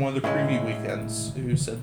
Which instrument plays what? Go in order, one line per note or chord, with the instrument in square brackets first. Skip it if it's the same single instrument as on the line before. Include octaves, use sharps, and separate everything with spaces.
[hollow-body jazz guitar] A2 G#3 [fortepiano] C#3